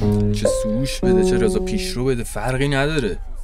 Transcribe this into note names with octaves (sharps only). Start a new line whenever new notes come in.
G#2
C5
F#3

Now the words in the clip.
چه سروش بده چه رضا پیشرو بده فرقی نداره.